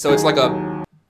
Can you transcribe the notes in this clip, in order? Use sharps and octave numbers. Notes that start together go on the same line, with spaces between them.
D#2 D#3 F#3 G#4
D#2 D#3 F#3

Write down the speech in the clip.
so it's like a,